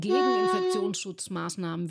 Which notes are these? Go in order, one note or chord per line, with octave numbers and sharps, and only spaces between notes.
F#4